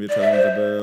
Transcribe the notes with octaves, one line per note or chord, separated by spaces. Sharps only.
D5
E5
C5